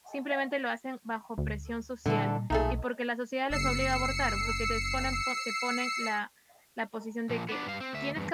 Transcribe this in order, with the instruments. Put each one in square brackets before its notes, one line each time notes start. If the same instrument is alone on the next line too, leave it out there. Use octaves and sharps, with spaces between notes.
[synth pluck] D2
[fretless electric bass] A#2 G3 [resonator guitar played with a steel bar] D3 E3 A4
[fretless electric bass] B1 [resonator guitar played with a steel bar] A#2 A3 G#4 [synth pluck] D#4 A4
[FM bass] F#1 [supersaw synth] E6 C7 C#7
[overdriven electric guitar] A#2 F3
B3 D4
G2 F5
C4
D2 E5
E2 G2